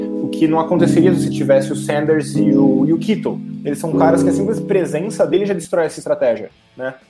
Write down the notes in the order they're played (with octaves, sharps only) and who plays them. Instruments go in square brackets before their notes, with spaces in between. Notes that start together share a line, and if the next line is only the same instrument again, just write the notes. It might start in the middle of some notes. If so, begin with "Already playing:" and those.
Already playing: [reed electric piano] G#3 B3 D#4 G#4 B4
[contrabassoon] F#2 [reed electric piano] C#3 G#3 D#4 F#4
[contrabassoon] G#2 [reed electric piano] D#3 G#3 B3
[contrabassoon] F#2 [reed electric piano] D#3 F#3 D#4 G#4 B4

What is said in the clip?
O que não aconteceria se tivesse o Sanders e o, e o Kittle. Eles são caras que a simples presença dele já destrói essa estratégia, né?